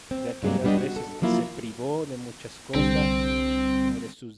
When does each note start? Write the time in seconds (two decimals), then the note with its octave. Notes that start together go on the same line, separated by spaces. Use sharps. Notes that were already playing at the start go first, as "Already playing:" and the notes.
0.11 C4
0.43 G2 F#3 G#3 A#3 D5
0.64 G3 B3 D4 F#4 G4 D#5
0.78 F#4
0.96 A4
1.22 F3 F#3 A#3 E4 F4
2.75 C2 D3 G3 C4